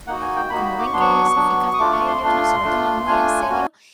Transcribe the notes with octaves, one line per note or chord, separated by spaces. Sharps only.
A#3 D#4 F#4 F#5
G#5
G5
A#3 D#4 F#4 B5
B5
D6
C#6
F#3 B3 D4 C6
C#6
F#3 B3 D4
D#6
A3 D4 F4 D6
C#6
C6
A3 D4 F4
A3 D4 F4
A3 D4 F4 G#5
A#3 C#4 F#4